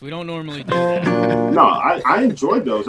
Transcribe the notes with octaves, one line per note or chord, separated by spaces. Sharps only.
F3 C5
A#2 F#3 D4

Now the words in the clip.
We don't normally do that. no, I, I enjoyed those.